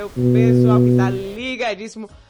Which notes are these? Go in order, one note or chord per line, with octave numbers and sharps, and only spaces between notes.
B2